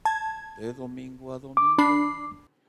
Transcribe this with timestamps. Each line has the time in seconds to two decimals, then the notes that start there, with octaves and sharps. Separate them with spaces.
0.05 A5 G#6
1.57 D6
1.78 D4 B5 C7